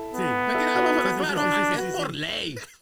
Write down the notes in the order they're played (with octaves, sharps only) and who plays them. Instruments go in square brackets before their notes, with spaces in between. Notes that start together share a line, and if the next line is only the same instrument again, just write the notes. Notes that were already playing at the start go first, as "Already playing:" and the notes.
Already playing: [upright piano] E4 A4
[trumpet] B3
[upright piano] E4 A4
F#4 B4
[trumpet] D4
[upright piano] F#4 B4